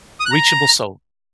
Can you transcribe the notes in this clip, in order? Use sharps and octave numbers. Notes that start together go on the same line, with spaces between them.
D#6
F#6
A#5